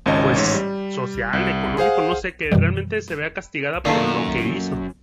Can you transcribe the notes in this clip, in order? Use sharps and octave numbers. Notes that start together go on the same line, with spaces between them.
G#1 C#2 C#4 D#5 A5
A1 G#2 C#5
G3
C2
G#4 C5 F5 F#5
F#2 B2 D#3 E3 G3
F#2 A#2 D#3 A3 D5 F5 A5